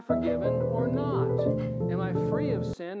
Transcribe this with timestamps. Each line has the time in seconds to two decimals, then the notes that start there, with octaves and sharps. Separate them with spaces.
0.09 E2 E5
0.27 D5
0.44 E1 C5
0.60 B4
0.77 C3 B4
0.95 A4
1.12 E1 G4
1.21 A4
1.29 B4
1.38 D5
1.46 D2 C5
1.80 F3 A4
2.14 D3 A4
2.32 D4
2.48 E1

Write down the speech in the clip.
forgiven or not? Am I free of sin?